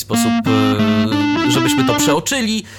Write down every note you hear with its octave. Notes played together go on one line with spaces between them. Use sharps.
A#3
C4
A3
D4
E4
D4
E4
D4
C4
D4
D4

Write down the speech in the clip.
sposób, żebyśmy to przeoczyli,